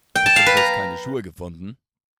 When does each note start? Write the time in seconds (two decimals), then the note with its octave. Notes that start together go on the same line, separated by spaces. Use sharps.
0.15 G5
0.26 A5
0.36 F5
0.46 B4
0.57 A#5